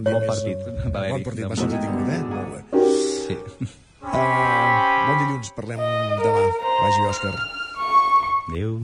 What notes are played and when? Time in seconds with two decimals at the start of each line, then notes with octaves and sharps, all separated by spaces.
0.06 C#5
1.57 G#3 A3 B3 D#4 E4 F#4
1.71 D#3 D#5 G5 G#5
1.85 B2 D3 G3 B3
1.96 F#2 A2
2.11 D3 D4 E4 F#4 G#4
2.31 G#2 F#5 G#5 D#6
2.73 C#4 D#4 F#4 G4 A#4 B4
4.04 C4 C#4 G4 B5
5.78 D#5
6.21 A#4
6.60 C5 A#5
7.12 F6
7.77 C#6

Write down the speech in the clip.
un dia bon més. Partit. Amb... Va bon partit, va ser entretingut, eh? Molt bé. Sí. Uh, bon dilluns, parlem demà. Que vagi bé, Òscar. Adéu.